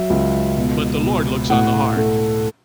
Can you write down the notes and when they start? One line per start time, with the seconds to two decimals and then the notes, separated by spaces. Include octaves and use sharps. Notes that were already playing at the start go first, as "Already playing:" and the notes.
Already playing: F#3 E5
0.10 C#2
0.57 B2
1.03 B2
1.50 A2 F#5
1.96 A3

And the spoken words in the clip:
but the Lord looks on the heart.